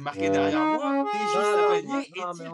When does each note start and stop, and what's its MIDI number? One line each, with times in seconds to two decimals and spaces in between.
0.12 0.49 43
0.51 0.75 63
0.81 1.01 61
1.04 1.77 68
1.88 1.98 61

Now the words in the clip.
marqué derrière moi. TJ Savanier est-il